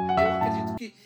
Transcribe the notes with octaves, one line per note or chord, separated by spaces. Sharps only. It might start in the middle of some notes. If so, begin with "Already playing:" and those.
Already playing: F#2 F#3 G#5
F#5
F#2 E5
F#5
A2 A5